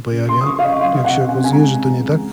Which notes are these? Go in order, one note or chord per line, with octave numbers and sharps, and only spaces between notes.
C#3
C6
C#3
D#6
C#6
C#3 F5
D#5
F#3 F5
F5
C3 F#5
C3 G#5
G#5
G#3 A#5
C#3
G#3